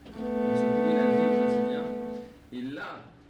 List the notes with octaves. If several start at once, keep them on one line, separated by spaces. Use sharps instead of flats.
A3 B3